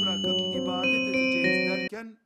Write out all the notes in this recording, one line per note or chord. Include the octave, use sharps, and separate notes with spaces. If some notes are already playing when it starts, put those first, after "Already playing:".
Already playing: G2 F#7
F#3
F#7
C4
C4 D#7
C4 D7
F#3 A#6